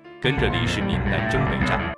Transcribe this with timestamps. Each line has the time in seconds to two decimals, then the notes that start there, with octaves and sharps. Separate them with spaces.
0.24 D3
0.37 A#1
0.53 A#2
0.66 F2
0.81 G3
0.92 B1
1.05 G2
1.18 A2
1.34 F#1
1.46 C2
1.60 B1
1.79 E2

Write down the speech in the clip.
跟着李世民南征北战，